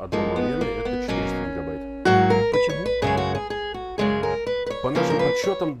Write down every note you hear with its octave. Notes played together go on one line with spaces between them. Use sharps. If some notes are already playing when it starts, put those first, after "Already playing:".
F2 F3 G#3 A#3
B3
A#3
B3
B2 F#3 A#3 C#4
G#2 F#3 A#3 F#4
A#4
B4
C#5
B4
F#2 C#3 G#3 G#4
F#4
G#4
G#4
F#4
F#2 C#3 G#3 G#4
A#4
B4
B4
C#5
D#2 C#3 F3 A#3 B4
A#4
B4
C#5